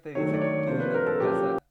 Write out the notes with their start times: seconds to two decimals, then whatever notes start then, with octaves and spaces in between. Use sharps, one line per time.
0.15 D#3 F#3 A3 D4 C#5
0.33 D5
0.42 C#5
0.67 C3 F3 A#3 D4 C5
0.80 B4
0.94 A#4
1.06 A4
1.20 A#2 F#3 A#3 C#4 G4